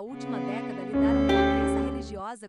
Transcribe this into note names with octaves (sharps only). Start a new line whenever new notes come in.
C#3 B3
D2 C#4 A4
G4